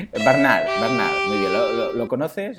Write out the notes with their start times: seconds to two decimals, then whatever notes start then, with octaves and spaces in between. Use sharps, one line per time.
0.16 E5
0.67 G4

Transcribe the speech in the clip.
Barnard, Barnard, muy bien, ¿Lo, conoces?